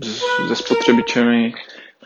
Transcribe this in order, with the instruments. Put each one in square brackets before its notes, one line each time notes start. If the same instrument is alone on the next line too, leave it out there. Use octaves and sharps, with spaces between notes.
[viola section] B4
A#4